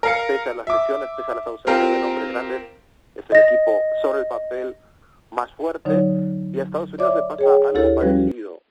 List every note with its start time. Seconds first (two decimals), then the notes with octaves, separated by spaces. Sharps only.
0.03 A#4 F5 C#7
0.67 E5 D6
1.67 C4 F4 G4 A#4
3.32 D#5 A#6
5.85 D3 F#3 D#4 C#5
6.98 C#5 D5 E5 D6
7.38 G#4 C#5 G5
7.75 D2 E4 G4 A4 C#5
8.01 F3 G3 C#4 F#4 B4